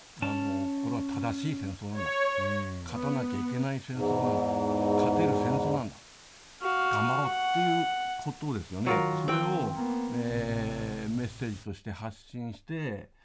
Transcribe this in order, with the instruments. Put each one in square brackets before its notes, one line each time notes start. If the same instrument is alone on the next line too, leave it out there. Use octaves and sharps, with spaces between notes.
[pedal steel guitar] C#4 A5
[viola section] C#5
B3
[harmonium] E2 G#2
[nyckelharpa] F#4 F5
F#5
[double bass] D#3 [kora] F#3 F4 A#4
[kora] C4 G5
[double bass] A#3 B3
A1 C3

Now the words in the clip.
あのこれは正しい戦争なんだ。うん。勝たなきゃいけない戦争なんだ。勝てる戦争なんだ。頑張ろうっていうことですよね。それを、えーメッセージとして発信してだ